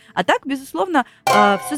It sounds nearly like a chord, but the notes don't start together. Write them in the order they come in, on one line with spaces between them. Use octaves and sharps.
G5 C5 F#5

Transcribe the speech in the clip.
А так, безусловно, э, все